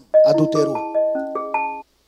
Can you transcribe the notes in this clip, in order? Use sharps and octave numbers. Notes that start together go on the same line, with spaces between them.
D#5
E4
G#4
A5
D#5
C#4
G#4
A5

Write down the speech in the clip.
adulterou?